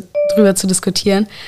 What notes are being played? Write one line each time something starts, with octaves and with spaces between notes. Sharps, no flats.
D5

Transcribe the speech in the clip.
drüber, zu diskutieren.